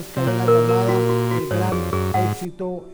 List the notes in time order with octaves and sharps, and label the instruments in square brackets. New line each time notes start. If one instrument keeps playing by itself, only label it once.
[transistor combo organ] C3
[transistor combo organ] A#2 [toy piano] C#5
[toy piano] A#4
A#4
F#4
F#4
F#4
[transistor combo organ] G#2 [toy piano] C#5
[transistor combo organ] F2 [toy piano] G#4
[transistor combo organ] F#2 [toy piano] G#4
[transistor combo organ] G#2 [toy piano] F#5